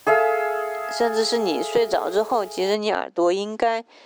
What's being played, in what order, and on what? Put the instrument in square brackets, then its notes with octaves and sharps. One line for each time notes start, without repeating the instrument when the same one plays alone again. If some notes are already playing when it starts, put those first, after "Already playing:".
[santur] G#4 A4 E5 F5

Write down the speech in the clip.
甚至是你睡着之后，其实你耳朵应该，